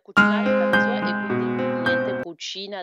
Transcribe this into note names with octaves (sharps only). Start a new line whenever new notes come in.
G#3 F6
C4
G#3 G6
G#3
B2
C4
C4 G6